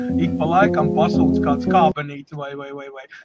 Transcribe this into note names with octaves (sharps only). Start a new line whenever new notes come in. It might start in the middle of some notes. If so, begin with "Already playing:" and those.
Already playing: B3
F2
F2
F3
F3
G#3
G#3
F2
G#3
B3
F#3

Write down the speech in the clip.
ik pa laikam pasūdz kāds kābenīti vai, vai, vai, vai